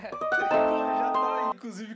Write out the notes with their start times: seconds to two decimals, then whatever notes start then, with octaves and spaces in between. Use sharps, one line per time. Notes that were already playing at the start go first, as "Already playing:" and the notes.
0.12 D5
0.21 D#5
0.32 F#5
0.41 G5
0.50 A3 C4 D#4 A5
1.14 C6